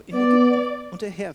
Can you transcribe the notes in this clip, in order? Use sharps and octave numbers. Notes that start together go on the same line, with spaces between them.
B3 D5